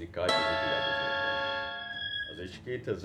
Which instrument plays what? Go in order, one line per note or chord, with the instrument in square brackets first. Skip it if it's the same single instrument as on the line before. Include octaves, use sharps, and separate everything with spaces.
[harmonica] C#5 F5 A5 [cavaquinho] E5 [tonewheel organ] G#6